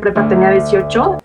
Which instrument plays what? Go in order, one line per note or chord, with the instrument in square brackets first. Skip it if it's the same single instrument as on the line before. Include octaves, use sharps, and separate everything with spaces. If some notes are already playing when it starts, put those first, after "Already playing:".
[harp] D2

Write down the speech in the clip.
prepa tenía 18,